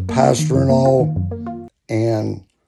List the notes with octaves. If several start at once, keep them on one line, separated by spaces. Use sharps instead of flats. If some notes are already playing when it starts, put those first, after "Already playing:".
Already playing: F#2
A#3
F4
D#3
F#2
A#3
F4
D#3
F#2
A#3
F4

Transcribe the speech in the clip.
pastor and all. And